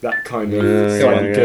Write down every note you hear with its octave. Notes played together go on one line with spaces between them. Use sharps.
A6
F4